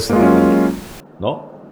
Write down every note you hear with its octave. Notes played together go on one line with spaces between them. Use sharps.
F#3 G#3 A#3 C#4 F4